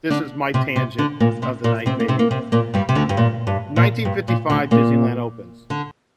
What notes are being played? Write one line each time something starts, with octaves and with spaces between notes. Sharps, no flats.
D3 D4
C3 C4
C3 C4
D3 D4
A#2 A#3
C3 C4
A#2 A#3
C3 C4
A#3
C3 C4
A#3
C3 C4
A#2 A#3
G2 G3
C3
D2 D3
G2
A#2
G2
A#2
G2
A#2
D2 D3
A#2 A#3
D3